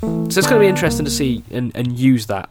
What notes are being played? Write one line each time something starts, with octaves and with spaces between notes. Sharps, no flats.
E3 A3
D3 B3 D5 A5 F#6 A6
C2 A#3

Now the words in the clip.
so it's going to be interesting to see and, and use that.